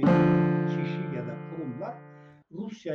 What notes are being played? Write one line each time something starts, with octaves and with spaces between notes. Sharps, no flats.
D3 F3